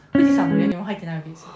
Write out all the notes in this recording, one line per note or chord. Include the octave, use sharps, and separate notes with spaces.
C#4
G#3